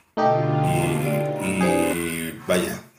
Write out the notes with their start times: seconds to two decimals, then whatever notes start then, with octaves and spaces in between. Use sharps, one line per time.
0.17 B2 D3 A3 D#4 F4 G4
1.05 D5
1.61 E3 D4 G4 G#4 C5 D5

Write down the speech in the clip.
Y, vaya,